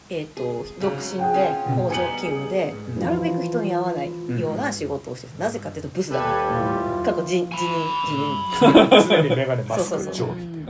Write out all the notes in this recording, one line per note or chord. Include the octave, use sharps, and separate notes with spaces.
G#4
G#2 C#3 F#3
G#4 F#5 G5
C#4 F4
G3 B3 D#4 G#5 C#7 F#7
G#4
E3 F3
D#2 G3 A4 B4 G#6
E3 F4
G#5 B5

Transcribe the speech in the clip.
えー、と独身で工場勤務で、うん。なるべく人に会わないような仕事をしてる、なぜかというとブスだから。うん。過去辞辞任辞任、常にメガネマスク常